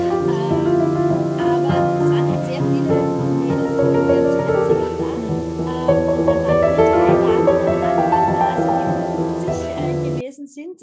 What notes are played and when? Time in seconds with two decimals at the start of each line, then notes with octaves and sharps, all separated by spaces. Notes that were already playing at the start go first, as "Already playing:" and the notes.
Already playing: F2 F4
0.10 G4
0.20 D3 F3
0.30 F4
0.50 F2 E4
0.65 F4
0.80 D3 F3 E4
0.95 F4
1.10 F2 E4
1.40 D3 F3 F4
1.69 F2 F4
1.99 D3 F3
2.30 F2
2.60 C#3 F3
2.89 F2 A4
3.19 C#3 F3
3.50 F2 A#4
3.65 A#4
3.79 C#3 F3 C#5
3.94 A#4
4.09 F2 C#5
4.24 D5
4.38 C#3 F3 A#4
4.49 A4
4.54 G4
4.68 E2 A4
4.99 E3
5.28 E2
5.59 E3
5.88 E2 C#5
6.08 C#5
6.18 E3
6.28 C#5
6.48 E2 D5
6.63 E5
6.78 E3 A4
6.93 F4
7.08 F2 G4
7.28 A4
7.38 E3
7.47 C#5
7.67 F2 E5
7.82 F5
7.98 E3 G5
8.12 A5
8.28 F2 A5
8.41 G5
8.55 E3 F5
8.69 G5
8.87 F2
9.18 E3
9.47 E2 E5
9.77 D3 F3